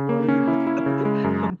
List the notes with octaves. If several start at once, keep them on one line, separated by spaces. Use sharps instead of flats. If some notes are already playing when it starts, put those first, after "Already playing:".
Already playing: C#3
A#3
C#4
E4
E4
C#3
G#3
F#2